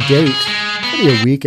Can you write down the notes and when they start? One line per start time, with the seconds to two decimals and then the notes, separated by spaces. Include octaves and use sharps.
0.01 C#3
0.27 G#4
0.48 G#3
0.83 B3
1.09 C4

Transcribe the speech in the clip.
date, maybe a week